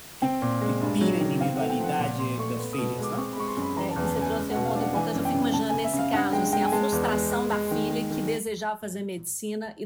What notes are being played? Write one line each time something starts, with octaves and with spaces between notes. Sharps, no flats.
C4 G5
A#2
G#3
G2
F#3
D#3
C4 F5
F#5
A3
G5
F3 F#5
A#2 F#5
A#2 C6
A3 C#6
B3
D#6
B2
G#3 D6
C4 C#6
B5
G#3 C#6
C6
F#2
B5
E3 A#5
A5
E2
A5
C#3 G#5
G#3
F#5
B2
F5
D4
F#5
E3 G#5
F#2
G5
C#3
C#3 A5
G#5
C#3
E5
C#3
F5
G2 F#5
G#3 G5
G#3 G5
G#5
G#3 A5
E2
G#3
G#3
G#3
D#3
G#3
D#3